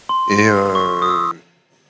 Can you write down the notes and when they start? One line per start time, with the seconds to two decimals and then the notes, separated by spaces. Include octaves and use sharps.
0.09 C6
0.75 C#6
1.02 D#6
1.09 E6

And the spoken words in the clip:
Et euh,